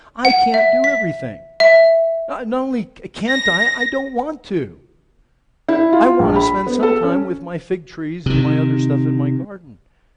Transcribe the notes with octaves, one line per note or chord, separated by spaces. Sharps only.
F#5
E5
B6
E5
A#6
E4
F4
A#1
B5
B3
A4
C#4
C3 D#3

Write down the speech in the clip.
I can't do everything. Not only can't I, I don't want to. I want to spend some time with my fig trees and my other stuff in my garden.